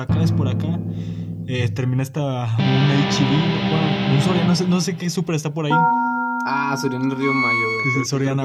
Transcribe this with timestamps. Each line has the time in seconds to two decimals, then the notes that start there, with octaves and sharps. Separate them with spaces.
0.09 G#2 E3 F3 B3
2.60 B1 G3
5.70 B3 A#5 F6
7.24 C#6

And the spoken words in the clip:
acá, es por acá. Eh, termina hasta un HIV, bueno, un Soriana, no sé, no sé qué super está por ahí. Ah, Soriana el Río Mayo, güey. Creo, Soriana